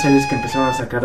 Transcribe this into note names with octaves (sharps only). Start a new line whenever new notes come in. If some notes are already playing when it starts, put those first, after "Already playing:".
Already playing: G#5
A5